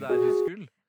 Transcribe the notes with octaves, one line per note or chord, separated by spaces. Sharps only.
F#4 G#4